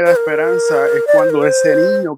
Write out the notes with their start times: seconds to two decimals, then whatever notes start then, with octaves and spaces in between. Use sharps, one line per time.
0.06 C5
0.16 A#4
1.07 D5
1.19 C5
1.30 A#4
1.42 C5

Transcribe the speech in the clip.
da esperanza es cuando ese niño